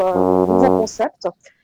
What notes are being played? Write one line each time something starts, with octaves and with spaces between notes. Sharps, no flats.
F#2
F#2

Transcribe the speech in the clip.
euh, nouveaux concepts.